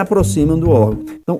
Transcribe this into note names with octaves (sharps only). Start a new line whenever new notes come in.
G2
C2
G#2
D#4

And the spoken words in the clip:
aproximem do órgão. Então,